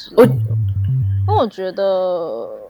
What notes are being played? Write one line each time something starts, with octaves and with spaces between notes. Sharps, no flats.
C3
A2
A2
G2
G2
C3
G2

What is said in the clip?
我，因为我觉得，